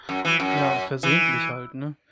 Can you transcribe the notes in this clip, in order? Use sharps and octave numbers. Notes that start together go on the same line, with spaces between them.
F#2
E3
F#2
E3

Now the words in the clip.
Hm. Ja, versehentlich halt, ne?